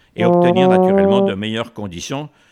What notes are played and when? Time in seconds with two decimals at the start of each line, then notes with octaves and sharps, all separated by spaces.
0.20 F3
0.55 F#3
0.90 G3